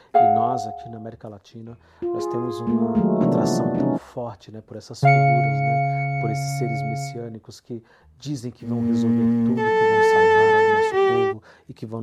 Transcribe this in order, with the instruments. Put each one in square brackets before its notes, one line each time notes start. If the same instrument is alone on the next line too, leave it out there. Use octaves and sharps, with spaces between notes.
[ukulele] G#4 F5 F#5
[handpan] F4
G#4
A3 A#3
D#3 F#3 G#3 A3
C3 E3 F3 G#3 B3 D4
C#4 D#4
[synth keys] C#3 F5 C#7
[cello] A#2
A4
G4